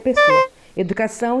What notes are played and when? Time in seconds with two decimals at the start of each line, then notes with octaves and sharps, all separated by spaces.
0.17 D5
0.30 C5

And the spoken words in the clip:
pessoa. Educação